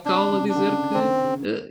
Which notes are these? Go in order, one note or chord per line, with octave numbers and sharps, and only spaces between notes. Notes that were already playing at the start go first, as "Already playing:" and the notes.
C3 D4
C#3
C3
D4
D3
C#3
D#3 C4
C#3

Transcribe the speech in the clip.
Cal a dizer que uh,